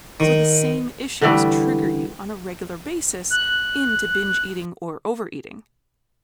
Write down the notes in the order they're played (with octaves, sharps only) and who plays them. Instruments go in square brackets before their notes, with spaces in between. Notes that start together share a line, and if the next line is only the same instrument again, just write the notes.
[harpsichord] D#3
[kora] D3 E3 G3 A3
[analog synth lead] F#6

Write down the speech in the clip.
So the same issues trigger you on a regular basis into binge eating or overeating.